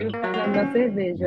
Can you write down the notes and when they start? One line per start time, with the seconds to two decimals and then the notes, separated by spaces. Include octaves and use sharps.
0.14 A#3
0.24 F#3
0.34 F#4
0.44 C4
0.54 C#4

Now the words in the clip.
E o Fernando na cerveja.